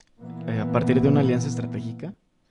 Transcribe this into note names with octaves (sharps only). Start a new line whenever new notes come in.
A#2 E3 A#3 B3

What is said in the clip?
eh, a partir de una alianza estratégica?